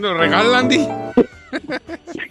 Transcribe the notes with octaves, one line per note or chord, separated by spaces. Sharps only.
A2 G3 D4 E6
C6
A#2 A3 D4 E5
E5
G5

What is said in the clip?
¿Lo regalan, Andy?